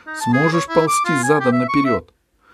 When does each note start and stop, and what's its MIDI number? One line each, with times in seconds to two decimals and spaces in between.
0.07 0.20 63
0.21 0.33 81
0.33 0.52 68
0.53 0.63 73
0.69 0.86 64
0.87 1.03 86
1.05 1.20 65
1.23 1.36 80
1.40 1.48 67
1.52 1.64 76
1.69 1.83 85
1.85 1.95 76